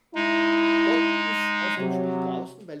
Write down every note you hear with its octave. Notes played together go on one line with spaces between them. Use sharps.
G#3 D#4 E4
C3 F#3